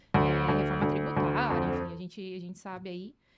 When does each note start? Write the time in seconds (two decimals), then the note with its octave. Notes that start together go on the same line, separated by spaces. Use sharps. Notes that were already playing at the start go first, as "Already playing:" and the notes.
0.14 D2
0.49 D2
0.82 D2
1.17 D2
1.50 F2